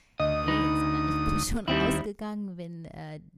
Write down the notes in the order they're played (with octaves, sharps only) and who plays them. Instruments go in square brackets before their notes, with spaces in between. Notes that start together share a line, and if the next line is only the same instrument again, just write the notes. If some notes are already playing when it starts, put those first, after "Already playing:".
[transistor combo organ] D2 D#6 [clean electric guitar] D#5
[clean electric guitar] D#4 B4
[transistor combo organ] D#2 [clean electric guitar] G3 C4 E4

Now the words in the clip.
Nee, sondern ich bin schon ausgegangen, bin äh,